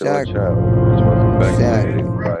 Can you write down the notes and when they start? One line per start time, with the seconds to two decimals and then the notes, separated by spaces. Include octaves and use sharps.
0.20 F1 A#1 F#2 A2 F3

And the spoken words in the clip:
your child which wasn't vaccinated exactly. by